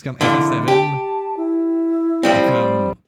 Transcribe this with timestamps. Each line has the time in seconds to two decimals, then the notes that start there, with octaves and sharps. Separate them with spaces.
0.21 F2 G#2 D3 E4
0.68 G4 A5
1.37 E4
2.23 F3 G3 C4